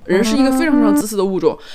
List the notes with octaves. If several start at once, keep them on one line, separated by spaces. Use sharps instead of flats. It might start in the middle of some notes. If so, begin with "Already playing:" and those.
G3
A3
C4
C4
D4